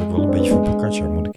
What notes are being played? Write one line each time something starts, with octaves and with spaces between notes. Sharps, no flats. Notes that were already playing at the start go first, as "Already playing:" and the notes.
Already playing: G#3
D4
C4
B3
G#3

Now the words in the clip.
ook wel een beetje voor Pogacar, moet ik